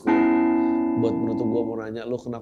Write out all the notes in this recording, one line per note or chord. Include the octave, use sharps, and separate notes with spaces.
B3 C#4 E4 A5 C7